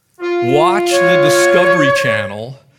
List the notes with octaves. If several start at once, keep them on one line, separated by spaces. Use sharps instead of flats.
F4
C#5